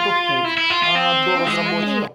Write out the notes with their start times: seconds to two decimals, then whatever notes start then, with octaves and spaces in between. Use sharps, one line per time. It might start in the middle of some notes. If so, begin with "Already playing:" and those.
Already playing: F4
0.45 E4
0.57 E4
0.70 F4
0.83 F4
0.95 C4
1.47 G#3